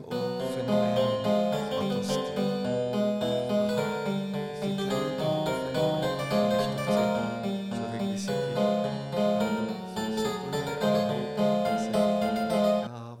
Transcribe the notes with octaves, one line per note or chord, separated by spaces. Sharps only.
F#3 B3
C3
F3 G#3
C3 C4
F3 G#3
D3 C#4
C4
G3
B3
D3 C4
G3 B3
B2
G#3
B2 E4
G#3
B4
D3 A#4
G3
D3
G3
G4
C3 G#4
D#3 F#3
C3 A#4
D#3 F#3 B4
C#3 C5
D5
F3 G#3 C#5
C5
C#3 C#5
D5
F3 G#3
A#4
A#2
G3
A#2
G3
C#3 B4
F3 G#3
C#3
F3 G#3
A2 A#4
F#3
A2 A4
A4
F#3 G#4
D3 A4
A#4
F3 G#3 C5
C#5
D3
F3 G#3
A2 F5
F3 G#3 E5
A2 F5
F5
F3 G#3 E5
D#5